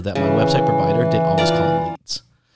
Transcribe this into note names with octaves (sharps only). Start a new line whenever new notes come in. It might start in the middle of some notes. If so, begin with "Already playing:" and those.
C#3 E3
F4 D5 A#5